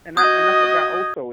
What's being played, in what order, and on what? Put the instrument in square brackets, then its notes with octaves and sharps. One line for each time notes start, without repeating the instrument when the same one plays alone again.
[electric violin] F#4 D#5 [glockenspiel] D#6 G6 G#6